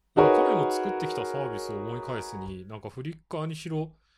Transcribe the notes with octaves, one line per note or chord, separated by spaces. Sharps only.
D#4 F#4 G#4 A#4 B4 C#5